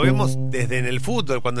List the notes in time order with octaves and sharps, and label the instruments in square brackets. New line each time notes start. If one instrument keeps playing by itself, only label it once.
[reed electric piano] C3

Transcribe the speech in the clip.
vemos desde en el fútbol, cuando